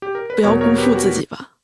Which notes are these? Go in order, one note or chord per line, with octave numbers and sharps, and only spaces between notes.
G4
A#4
B4
E2 B2 F#3 A#4 C#5
A#4 C#5
G4 B4
F#4